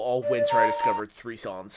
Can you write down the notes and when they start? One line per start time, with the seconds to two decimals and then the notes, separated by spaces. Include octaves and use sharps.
0.24 D5
0.50 A#5
0.81 A#5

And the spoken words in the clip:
All winter I discovered three songs.